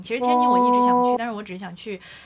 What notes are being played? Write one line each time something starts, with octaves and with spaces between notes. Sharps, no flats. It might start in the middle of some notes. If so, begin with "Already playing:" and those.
B3